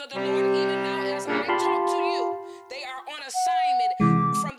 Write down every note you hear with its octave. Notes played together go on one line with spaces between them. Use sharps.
C3 G3
A#2 C#3 G3 D4
F4 G4 F5 A5 B5 C6
F#5
C3 E3 G#3 D6